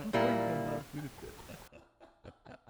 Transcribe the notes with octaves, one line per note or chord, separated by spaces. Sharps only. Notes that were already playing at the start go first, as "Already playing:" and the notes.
A#2 G3 A#3 E4